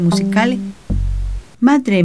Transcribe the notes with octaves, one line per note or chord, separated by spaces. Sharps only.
G3
F#1